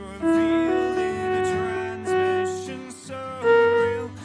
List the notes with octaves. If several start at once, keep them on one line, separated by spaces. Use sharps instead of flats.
E4
F#4
F#4
F#4
A#4